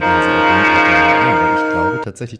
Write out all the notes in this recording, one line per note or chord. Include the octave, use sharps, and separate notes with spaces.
C#3 F3 D#4 A#4